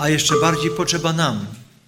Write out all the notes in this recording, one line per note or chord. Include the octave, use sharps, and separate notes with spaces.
A4 D6 D#6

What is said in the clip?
A jeszcze bardziej potrzeba nam